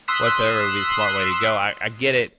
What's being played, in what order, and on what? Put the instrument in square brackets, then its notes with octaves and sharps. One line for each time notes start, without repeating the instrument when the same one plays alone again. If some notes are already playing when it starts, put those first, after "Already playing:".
[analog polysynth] C6 D#6 E6 F#6 B6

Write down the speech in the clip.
whatsoever would be a smart way to go. I, I get it.